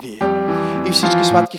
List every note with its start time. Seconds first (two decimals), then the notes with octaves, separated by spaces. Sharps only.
0.21 F2 G3 G4
0.48 E3
0.75 F2
1.03 E3 F3 F4
1.31 A2